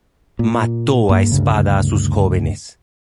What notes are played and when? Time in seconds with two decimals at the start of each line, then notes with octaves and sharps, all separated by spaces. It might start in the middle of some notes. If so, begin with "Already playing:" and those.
0.39 A#2
1.09 G2 A#3
1.32 D2 G2 C#3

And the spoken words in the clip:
Mató a espada a sus jóvenes.